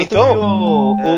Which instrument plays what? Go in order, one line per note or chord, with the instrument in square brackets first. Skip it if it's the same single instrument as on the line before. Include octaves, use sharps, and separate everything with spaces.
[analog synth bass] G#2
G#3
[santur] G5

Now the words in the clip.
Então, o, é...